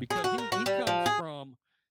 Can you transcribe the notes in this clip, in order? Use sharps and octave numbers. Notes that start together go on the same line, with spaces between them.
G#4
F#4
A#4
F#4
G3
F3
G#4